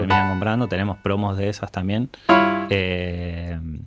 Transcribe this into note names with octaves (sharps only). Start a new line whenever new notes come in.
F#5 A5 B5
G2 E4 F4 C#5 F5 B5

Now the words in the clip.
terminan comprando. Tenemos promos de esas también. Eh,